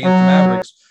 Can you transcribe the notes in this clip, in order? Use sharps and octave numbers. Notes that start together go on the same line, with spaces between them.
F#3